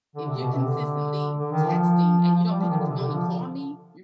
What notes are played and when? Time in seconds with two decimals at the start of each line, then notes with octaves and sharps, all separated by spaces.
0.16 D3
0.27 C3
0.40 B2
0.52 C3
0.65 D3
1.39 D3
1.52 D#3
1.65 F3
2.50 G3
2.59 F3
2.69 D#3
2.78 D3
2.88 C3
3.01 D3
3.12 F3